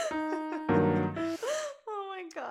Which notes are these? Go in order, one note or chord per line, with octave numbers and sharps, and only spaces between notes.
D#4
G2 D#3 F#3 A#3
E4